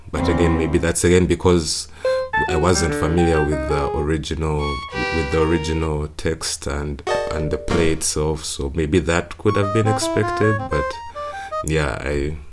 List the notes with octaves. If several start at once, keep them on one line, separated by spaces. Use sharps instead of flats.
E2 C4
C5
A5
F#4
G3
D3
G5
G4
D#4
G#4
C#6
G4 B4
A#4
F#4 G#4 A#4 D5 D#5 A5
G#2 F#3 A#3
C#6
D#5
C4
E4
F4
C#5
C4
C5
A#5
D5
G5
D#5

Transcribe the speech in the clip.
But again, maybe that's again because I wasn't familiar with the original with the original text and and the play itself, so maybe that could have been expected. But yeah, I